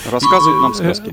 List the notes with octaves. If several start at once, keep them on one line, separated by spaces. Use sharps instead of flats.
B5 C#6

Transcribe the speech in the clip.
Рассказывает И, нам э, сказки.